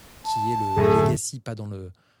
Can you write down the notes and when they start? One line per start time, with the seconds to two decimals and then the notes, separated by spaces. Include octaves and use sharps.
0.24 A5
0.77 D1 F#2 D3 A3 G#4 A4